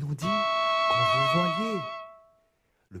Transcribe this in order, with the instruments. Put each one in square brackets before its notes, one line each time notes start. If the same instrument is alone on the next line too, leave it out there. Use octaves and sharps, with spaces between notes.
[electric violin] E5 C#6